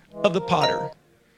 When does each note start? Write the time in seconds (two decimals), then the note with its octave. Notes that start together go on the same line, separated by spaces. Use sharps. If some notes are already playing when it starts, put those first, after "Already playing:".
0.11 E3 G#3
0.36 F3 A#4
0.62 D#5 A#5